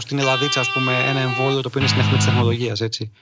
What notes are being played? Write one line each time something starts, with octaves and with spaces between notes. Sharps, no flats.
G4
F#4
G#2 B2 D#3 G#3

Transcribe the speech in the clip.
στην Ελλαδίτσα ας πούμε, ένα εμβόλιο το οποίο είναι στην αιχμή της τεχνολογίας.